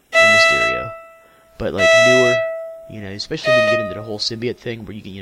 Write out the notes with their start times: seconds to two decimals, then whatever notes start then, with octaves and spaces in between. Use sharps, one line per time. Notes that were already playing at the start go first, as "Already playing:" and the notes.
0.14 E5
1.79 E5
3.45 D#5